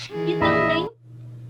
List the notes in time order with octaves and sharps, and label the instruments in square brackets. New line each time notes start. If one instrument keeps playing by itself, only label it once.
[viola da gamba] D#3 E3 G#4
[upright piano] A#1 E4 B5 [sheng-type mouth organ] D#5 E5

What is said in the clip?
E também,